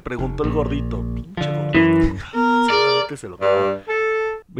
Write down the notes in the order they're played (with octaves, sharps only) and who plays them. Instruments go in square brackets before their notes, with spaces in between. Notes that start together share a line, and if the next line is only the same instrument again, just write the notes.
[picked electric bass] F1
A#1
D3 F3
[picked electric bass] F#2 [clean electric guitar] E3
[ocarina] B3 [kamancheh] A#4
[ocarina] G#4 [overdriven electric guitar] D5
[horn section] G2
A4